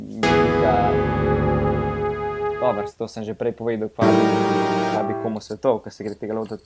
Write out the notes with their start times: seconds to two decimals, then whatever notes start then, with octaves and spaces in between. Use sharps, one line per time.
0.23 G#1 D2 E3 B3 G#4 B4
4.02 A2 F#3 G3 D#4 G4 A#4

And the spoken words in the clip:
vidika dobro, to sem že prej povedal, kva bi, kva bi komu svetov, ki se gre tega lotiti.